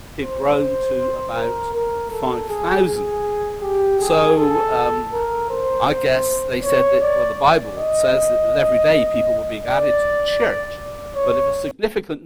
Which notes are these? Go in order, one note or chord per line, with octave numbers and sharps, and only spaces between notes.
C5
A#4
A#4
A4
G#4
G#4
G4
G#4
A4
A#4
C5
C#5
D5
D#5
D5
C#5